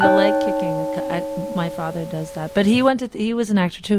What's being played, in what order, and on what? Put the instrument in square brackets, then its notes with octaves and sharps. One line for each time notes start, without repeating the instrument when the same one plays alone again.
[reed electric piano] D#4 G5 F#6 [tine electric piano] C#5 A5